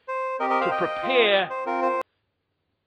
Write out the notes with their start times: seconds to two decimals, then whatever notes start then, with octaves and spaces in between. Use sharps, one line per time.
0.08 C5
0.40 C4 G4 A#4 D#5
0.50 A#4 D#5
0.61 C5 F5
0.71 D#5 G5
1.03 C4 F4
1.50 C5
1.66 C4 F4 A#4
1.82 C5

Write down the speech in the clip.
to prepare